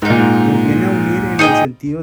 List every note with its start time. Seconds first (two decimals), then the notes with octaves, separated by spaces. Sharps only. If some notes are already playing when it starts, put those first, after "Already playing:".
0.02 G#2 C4
0.05 A#2 D#4 A#4
0.18 G#2
1.39 D#4 G#4 D#5 G5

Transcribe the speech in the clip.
nos viene a unir en el sentido